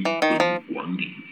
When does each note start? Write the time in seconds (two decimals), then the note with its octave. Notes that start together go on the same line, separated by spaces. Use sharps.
0.05 E3
0.22 D#3
0.40 F3